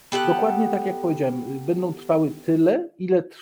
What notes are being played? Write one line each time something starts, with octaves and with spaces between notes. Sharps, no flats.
B3 G4 A4 F#5